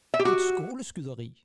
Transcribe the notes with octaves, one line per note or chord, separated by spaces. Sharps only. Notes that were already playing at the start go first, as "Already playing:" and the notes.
E5
G4
F#4